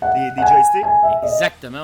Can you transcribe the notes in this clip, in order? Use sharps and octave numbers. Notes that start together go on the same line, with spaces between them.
F#5
F#5
G#5
G#5
E5
D#5